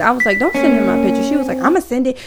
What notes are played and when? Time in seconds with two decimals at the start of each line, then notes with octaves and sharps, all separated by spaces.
0.20 B6
0.55 A#3 C#4
1.33 C4